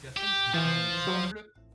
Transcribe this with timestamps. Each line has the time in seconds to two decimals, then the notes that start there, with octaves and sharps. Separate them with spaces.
0.17 G4
0.54 E3 F3
1.07 F#3